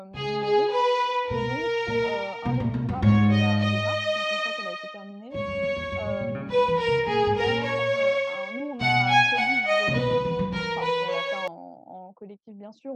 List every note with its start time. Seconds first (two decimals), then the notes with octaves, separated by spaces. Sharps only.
0.14 C#3 G#4
0.43 G#4
0.72 B4
1.30 B2 A#4
1.87 A#2
2.45 B2
2.60 A#2
2.74 B2
2.89 F#2
3.02 G#2 C#5
3.31 D#5
3.61 D#5
5.34 G#2 C#5
5.48 F#2
5.63 E2
5.76 E2
5.92 F#2
6.05 G#2
6.20 A#2
6.29 D#3
6.35 C#3
6.49 E3 B4
6.68 E3
6.78 A#4
6.88 C#3
7.07 A#2 G#4
7.26 G#2
7.36 A#4
7.46 A#2
7.65 C#5
8.80 B2 F#5
9.09 G#5
9.38 F#5
9.67 D#5
9.88 C#3
9.95 B2 B4
10.10 D#3
10.25 E3
10.39 F#3
10.52 E3 A#4
10.82 B4
11.10 C#5